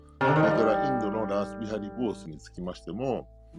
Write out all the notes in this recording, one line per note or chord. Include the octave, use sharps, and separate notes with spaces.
C3
D3
D#3
F3
G3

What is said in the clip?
それからインドのラースビハリ・ボースにつきましても、